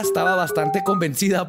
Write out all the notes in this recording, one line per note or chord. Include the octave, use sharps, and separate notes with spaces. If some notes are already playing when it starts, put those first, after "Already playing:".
G4
F#6
G#4
G5
D#6